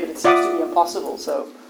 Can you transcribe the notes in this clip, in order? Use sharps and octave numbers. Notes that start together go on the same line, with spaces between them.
F4 D5 E5 F#5 D6 D#6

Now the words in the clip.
but it seems to be impossible. So